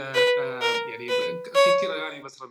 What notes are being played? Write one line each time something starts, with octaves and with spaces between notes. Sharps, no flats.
B4
A#4
B4
C#5